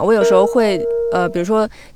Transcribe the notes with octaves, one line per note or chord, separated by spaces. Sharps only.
A#4 E5